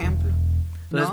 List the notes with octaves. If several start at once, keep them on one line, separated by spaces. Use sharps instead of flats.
E1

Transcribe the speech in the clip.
ejemplo. Entonces, ¿no?